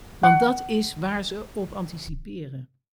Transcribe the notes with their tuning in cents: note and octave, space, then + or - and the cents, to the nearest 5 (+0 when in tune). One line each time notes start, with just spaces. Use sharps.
F#5 +20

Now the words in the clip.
Want dat is waar ze op anticiperen.